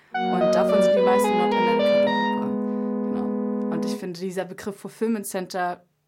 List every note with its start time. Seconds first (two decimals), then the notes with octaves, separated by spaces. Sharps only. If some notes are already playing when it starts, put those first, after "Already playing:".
0.14 F#3 A#3 F#5
0.41 D#5
0.69 D5
0.96 G#3 B3 B4
1.24 G#4
1.52 A#4
1.79 D5
2.07 A#5